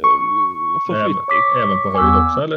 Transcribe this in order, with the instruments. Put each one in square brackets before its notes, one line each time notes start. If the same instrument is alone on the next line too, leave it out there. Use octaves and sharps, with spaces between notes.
[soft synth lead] C#6
[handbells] C#5 D6 B6
[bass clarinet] E2 [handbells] G#5 D6 E6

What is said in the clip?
förflyttning. Även, även på höjd också eller?